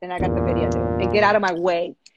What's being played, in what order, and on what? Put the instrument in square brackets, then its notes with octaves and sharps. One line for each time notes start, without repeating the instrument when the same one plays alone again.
[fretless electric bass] G1 E2 G2 [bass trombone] A#2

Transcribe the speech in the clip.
And I got the video, dude. And get out of my way.